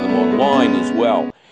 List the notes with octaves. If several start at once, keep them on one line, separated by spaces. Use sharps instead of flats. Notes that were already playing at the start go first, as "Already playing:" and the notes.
Already playing: B3 C#4 D4 E4
A3
G#3
B3
C#4
C#4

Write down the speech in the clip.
them online as well.